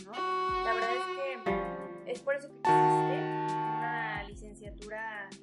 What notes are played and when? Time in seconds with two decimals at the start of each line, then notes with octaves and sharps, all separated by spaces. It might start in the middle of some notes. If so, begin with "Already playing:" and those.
0.14 F#4
1.46 F3 G3 C#4
2.65 D#3 F#4 A5